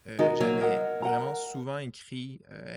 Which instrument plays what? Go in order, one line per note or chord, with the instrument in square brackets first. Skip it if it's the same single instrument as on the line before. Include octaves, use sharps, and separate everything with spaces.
[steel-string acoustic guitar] D#3 G#3 [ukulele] D#4 F#4 A#4
[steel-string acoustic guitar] F#3 A#3
[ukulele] A#4 D#5 F#5
A#4 F#5 A#5